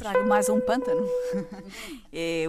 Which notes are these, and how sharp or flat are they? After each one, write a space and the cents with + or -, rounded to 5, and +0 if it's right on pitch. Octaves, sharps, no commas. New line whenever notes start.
B4 +40
B4 +10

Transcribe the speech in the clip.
trago mais um pântano. é